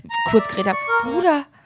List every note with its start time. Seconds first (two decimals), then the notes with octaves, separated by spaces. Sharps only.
0.10 A#5
0.26 E5
0.38 D5
0.57 D5
0.72 C#6
0.88 A#4
1.04 A#3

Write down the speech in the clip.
kurz geredet haben. Bruder,